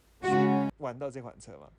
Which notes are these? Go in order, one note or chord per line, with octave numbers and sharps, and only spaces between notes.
C#3 G#3 C#4 F#4